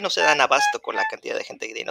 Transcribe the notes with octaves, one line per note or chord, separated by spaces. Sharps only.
A5
G#5
A5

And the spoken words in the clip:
no se dan abasto con la cantidad de gente que tiene.